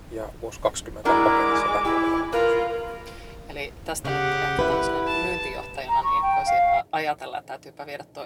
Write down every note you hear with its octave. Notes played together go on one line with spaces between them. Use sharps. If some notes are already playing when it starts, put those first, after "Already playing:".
G#3 D4 E4 F#4 A#4 D6
E4 G4
F4 A#4 B4
C#3 G4 F#5
E4 B4
A5
A#5
C#6
G5
F5